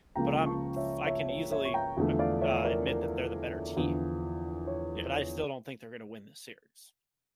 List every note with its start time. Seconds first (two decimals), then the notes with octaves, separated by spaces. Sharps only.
0.15 C#2 C#3 F3 A#3 G5 A#5
0.46 A5 C#6
0.76 C#5 E5
1.06 C#5 E5
1.29 C#5
1.52 C#5 E5
1.65 C#6
1.74 G5 A#5
1.97 E2 D3 F3 A3
2.19 D5 F5
2.41 C#5 E5
2.64 A#4 D5
2.87 A#4 D5
3.77 E2 D3 F3
4.67 C#5
5.12 C#5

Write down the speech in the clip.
but I'm I can easily uh, uh, admit that they're the better team. Yeah. But I still don't think they're going to win this series.